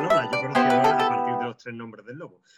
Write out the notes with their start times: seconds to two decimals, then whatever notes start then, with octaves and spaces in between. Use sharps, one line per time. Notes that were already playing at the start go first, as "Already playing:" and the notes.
Already playing: B3 D4 G4
0.10 E5
0.33 D5
0.55 B3 E4 G4 C5
0.70 B4
0.84 A4
0.99 A4